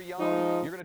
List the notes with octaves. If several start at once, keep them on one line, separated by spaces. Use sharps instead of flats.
F3 G#3 D#4